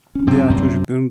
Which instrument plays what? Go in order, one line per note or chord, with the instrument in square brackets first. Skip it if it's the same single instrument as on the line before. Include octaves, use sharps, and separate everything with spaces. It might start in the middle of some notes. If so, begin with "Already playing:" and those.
[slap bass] C#4
F#2 C3 C4
F#2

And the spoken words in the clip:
diğer çocuklarını